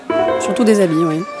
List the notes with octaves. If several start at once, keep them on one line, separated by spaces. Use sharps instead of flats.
E4
F#4
C5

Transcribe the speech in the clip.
Surtout des habits, oui.